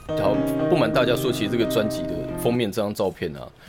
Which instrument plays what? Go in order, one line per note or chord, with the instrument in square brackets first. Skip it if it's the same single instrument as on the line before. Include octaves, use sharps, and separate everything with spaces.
[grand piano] D#3 D#4
C3
C#4
C3
D#3 D#4
D#3
C3
C3
C3
C3
C3 D#4
C3
C3
C3
F3